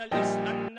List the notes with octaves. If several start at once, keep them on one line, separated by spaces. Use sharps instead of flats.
A#1 A#2 G3 D#5 G5